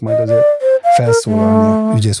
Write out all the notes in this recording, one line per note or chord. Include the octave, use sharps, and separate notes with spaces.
D#5
D5
C5
F5
A#4
A3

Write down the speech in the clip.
majd azért felszólalni a ügyész